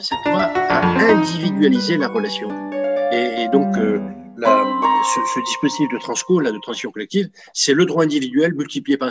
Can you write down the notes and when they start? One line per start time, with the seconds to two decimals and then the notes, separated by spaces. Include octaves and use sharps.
0.12 A#5
0.26 D4
0.39 E5
0.55 F#4
0.70 A#1
0.82 F2
0.96 C4
1.09 D#4
1.42 G3
1.75 B4
2.00 C#6
2.15 G#5
2.50 D4
2.72 C#5
2.84 F5
2.96 D5
3.13 F5
3.37 F4
3.52 G3
3.75 E2
4.45 C4 B5
4.82 A#5 C6 C#6